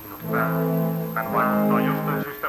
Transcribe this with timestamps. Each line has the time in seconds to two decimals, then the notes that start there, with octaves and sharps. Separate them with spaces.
0.22 E3 A3 C4
1.27 D#3 G#3 C4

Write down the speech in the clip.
minut päälle. Hän vaikuttaa jostain syystä